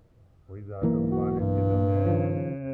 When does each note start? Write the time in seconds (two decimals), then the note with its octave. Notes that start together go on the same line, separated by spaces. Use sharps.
0.82 B1 E3 A#3
1.10 F#4
1.39 G2
2.06 D#3 F3